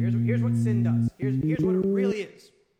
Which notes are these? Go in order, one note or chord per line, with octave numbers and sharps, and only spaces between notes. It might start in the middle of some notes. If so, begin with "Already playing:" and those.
Already playing: A#2
C3
D#3
D#3
F#3
G3